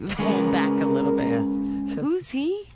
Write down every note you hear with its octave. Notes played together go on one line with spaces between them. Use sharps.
G#3 C#4 G#4 A#4 B4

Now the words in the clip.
hold back a little bit. yeah. So, Who's he?